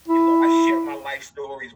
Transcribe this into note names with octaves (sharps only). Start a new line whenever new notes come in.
E4